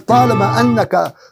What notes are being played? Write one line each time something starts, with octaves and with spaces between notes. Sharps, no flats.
G#2 B2 A4 D6